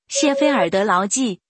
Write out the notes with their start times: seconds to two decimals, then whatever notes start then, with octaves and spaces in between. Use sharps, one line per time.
0.15 C#5
0.41 C#5